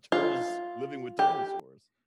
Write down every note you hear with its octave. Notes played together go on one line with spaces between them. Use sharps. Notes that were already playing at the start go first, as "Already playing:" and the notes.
F4
G4